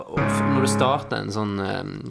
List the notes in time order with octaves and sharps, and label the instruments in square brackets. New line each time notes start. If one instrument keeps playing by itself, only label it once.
[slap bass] G#2 C#3